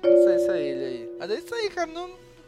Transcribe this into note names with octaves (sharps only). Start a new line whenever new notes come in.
F4 C#5 D5